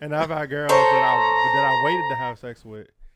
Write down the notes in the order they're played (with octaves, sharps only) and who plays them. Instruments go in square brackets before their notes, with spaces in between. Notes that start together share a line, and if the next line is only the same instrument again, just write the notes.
[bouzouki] A4 C5 C#5 [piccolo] A#5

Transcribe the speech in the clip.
and I've had girls that I that I waited to have sex with,